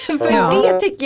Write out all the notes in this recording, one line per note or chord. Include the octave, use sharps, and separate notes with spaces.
A#2
A#4
C4
F#3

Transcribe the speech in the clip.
För Ja. det tycker